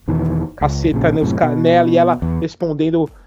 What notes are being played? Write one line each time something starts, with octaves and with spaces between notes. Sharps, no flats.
E2 B2 D#3 E3
C#2
A#1 A#2 C#3
F#2 A2 C3
B2
E2